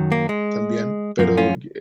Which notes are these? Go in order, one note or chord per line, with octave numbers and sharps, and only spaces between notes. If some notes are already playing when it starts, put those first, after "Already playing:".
Already playing: F#2 D#3 F#3
A#3
G#3
F#2 F3 A#3
C#4 F4